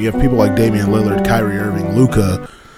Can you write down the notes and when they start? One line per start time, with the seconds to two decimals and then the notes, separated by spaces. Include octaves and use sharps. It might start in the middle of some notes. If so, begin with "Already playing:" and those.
Already playing: F#3
0.14 B3 F#4
0.39 C4 D4
0.63 G3 A3
0.87 F#3 G3
1.11 G3 F#4
1.36 F#3 G3
1.59 F#4
1.72 E3
1.84 D4
2.09 D3 B3